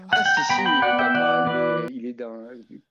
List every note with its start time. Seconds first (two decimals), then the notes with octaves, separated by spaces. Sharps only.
0.13 F#5
0.26 G5
0.37 A#5
0.49 B3 G5 B5
0.59 A#5
0.66 G5 B5
0.82 B3 D5 F#5
0.99 E5 G5
1.14 E3 D5 F#5
1.46 E3 B4 D5